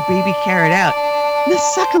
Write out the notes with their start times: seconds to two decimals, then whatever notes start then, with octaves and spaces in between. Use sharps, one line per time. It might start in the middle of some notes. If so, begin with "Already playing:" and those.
Already playing: D5 A5
0.86 D5
1.72 D5
1.78 C5